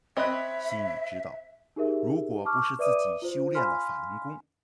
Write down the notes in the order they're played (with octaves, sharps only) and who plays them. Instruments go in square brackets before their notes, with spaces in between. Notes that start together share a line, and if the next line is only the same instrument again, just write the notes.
[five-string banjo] C4 D#5 [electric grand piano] C#5 B5 F#6 [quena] E5
[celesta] D#4 G4 G#4 A#4 E5
A5 C#6 D6 F6
B4 D5 E5 D6 D#6 D#7
F4 C5
F5 G#5 B5 C6 F6 B6